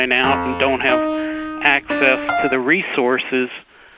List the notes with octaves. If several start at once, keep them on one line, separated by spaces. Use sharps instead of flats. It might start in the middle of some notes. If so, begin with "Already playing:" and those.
F2
D#4
D4
F5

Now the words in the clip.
and out and don't have access to the resources